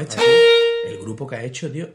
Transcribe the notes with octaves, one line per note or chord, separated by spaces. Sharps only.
A#4